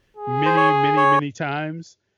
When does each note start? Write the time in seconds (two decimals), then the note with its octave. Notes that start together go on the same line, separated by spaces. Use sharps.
0.17 G#4
0.46 C5
0.57 C#5
0.97 C#5